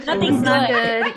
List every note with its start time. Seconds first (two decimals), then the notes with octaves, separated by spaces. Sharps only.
0.12 G3
0.20 F#3
0.29 A2
0.37 B2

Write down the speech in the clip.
good. Nothing not good.